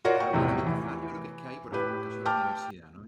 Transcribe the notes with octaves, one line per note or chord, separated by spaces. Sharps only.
F4 F#4 A#4 C#5 D5
G5 C#6
E2 A2 C3
E3
A2 G4 B4
G5 A5 D6 F6